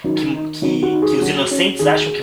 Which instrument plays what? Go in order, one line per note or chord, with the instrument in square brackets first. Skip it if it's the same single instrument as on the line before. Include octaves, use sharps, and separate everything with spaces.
[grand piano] D#3 [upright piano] F#3
[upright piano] D#4
[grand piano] D#3 [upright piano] F#3
[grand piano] F#4
[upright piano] D#4
[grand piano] G#4
[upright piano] F#3 [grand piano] F#4
[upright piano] C#4
[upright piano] D#3 [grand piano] G#4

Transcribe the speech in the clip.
Que, que, que os inocentes acham que